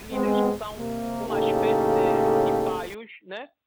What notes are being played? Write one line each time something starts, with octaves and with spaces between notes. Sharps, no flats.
G#3 B3 C4
C3 A#3
A2 C#3 A#3 D#4 G4 A4